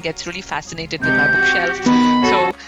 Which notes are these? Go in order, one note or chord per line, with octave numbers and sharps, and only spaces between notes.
C3 G#3 G4 G6
F#4 G4
D#3 B3 B5
C#4 F#4 A4